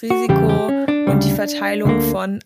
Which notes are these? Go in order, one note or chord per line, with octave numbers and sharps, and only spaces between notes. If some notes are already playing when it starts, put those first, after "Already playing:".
F#4
E2 C#3 E3 G3 G4
G4
C#4
D4
D2 C#3 G3
D2 D3 A#3